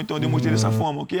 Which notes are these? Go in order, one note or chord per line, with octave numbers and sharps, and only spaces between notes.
B2
A2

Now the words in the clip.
Então eu demonstrei dessa forma, ok?